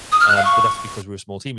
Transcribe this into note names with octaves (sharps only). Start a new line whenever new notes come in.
D#6
F6
F#6
F5
C#6